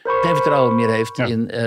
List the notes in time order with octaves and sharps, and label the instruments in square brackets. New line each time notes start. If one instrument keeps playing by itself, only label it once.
[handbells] A#4 C5 B5 C#6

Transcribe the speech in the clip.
geen vertrouwen meer heeft in uh,